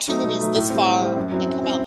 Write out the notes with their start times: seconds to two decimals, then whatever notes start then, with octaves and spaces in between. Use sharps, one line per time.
0.08 F#3 A3 D#4
0.24 B2
0.39 F#3 A3 D#4
0.55 A2
0.70 G3 C4
0.86 A2
1.01 G3 C4
1.16 F#2
1.32 F#3 C4 E4
1.47 F#2
1.63 F#3 C4 E4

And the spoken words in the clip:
two movies this far that come out